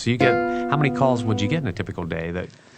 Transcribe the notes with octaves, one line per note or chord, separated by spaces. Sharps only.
B3 F4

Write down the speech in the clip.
So you get how many calls would you get in a typical day that